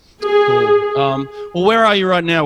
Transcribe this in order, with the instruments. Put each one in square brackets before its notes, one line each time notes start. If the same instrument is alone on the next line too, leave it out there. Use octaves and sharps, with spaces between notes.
[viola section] G#4